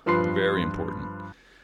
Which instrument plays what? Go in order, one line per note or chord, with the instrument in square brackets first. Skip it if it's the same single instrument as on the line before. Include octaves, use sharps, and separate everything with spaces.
[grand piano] G2 F3 B4 C6 C7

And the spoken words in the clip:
very important.